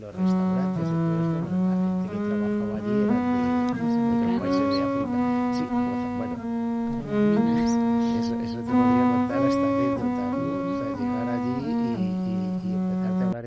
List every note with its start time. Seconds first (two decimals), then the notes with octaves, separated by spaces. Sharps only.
0.15 F#3
0.80 E3
1.47 F#3
2.12 G#3
2.78 G#3
3.10 B3
3.77 A#3
4.42 C#4
5.08 B3
5.73 B3
6.39 A#3
7.05 G#3
7.37 A#3
8.69 B3
9.34 C#4
10.00 B3
10.33 C#4
10.98 B3
11.64 A#3
11.97 F#3
12.63 F#3